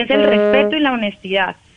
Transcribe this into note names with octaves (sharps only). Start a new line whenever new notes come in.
G#3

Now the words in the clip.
es el respeto y la honestidad